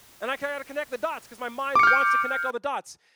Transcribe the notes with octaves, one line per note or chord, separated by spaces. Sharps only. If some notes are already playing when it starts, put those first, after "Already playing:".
D6 F6 G6 C#7